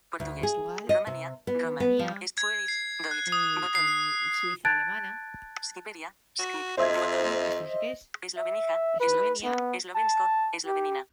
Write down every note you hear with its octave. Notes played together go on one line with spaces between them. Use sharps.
D2
G#4
D#5
C3
B3
B3
F3
G#6
C7
F#6
D#6
C7
F#6
A5 F#6 G#6 A6 D7
F#4
F2 C5 D#5 E5 G#6
E5
B4
B3
A5
G4